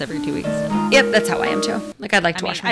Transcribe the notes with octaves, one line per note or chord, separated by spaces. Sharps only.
D4
D#3 A3 D5
G#3 D#4 F4 A#5
A#4
D4 D#4 C#5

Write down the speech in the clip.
every two weeks. Yep, that's how I am too. Like I'd like I to mean, wash my hair.